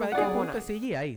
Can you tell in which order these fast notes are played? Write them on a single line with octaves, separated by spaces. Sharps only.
F#5 D5 G#4